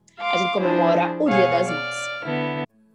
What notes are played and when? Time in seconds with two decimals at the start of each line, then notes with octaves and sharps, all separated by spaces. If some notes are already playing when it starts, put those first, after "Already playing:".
0.20 F5 C6 D6
0.60 F3 D4 E4 G#4 C5
1.28 B2 G#4 C#5 F5 F#5 G#5
1.66 D5 F6
2.24 D3 B3 E4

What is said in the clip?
a gente comemora o Dia das Mães.